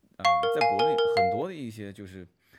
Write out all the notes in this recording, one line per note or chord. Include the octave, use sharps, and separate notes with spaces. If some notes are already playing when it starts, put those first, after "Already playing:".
F5 C#6
A#4
F5 G#5
A#4 G#5
A#4
F5